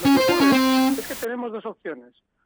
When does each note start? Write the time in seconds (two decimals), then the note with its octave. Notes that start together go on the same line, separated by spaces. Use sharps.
0.05 C#4
0.17 C5
0.29 F4
0.41 C#4
0.52 C4